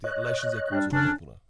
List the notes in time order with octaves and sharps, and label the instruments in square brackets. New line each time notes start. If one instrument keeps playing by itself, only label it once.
[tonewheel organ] C#5 D#5 F#6
[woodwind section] G3 D4
[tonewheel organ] C#3 [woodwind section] C#4 D4